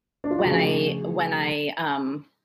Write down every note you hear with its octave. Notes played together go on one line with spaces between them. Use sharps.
D4
F4
F#4
C#3 F3 A3 C#4 G#4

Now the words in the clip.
when I when I um,